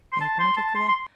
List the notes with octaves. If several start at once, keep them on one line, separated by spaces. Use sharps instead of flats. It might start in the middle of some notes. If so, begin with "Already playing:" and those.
C6
A5
C6
A5
C6
C6